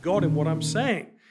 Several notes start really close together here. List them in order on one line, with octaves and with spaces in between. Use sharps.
D#4 C#4 D#3 A#2 D3